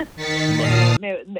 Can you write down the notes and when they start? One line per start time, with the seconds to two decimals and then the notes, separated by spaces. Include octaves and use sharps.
0.16 D#3 A6 B6 C#7
0.60 A#2 A5 D#6 F6 C7